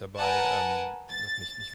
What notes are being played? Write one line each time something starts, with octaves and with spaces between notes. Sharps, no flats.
A#4 B4 F#5 G#5 A5
A6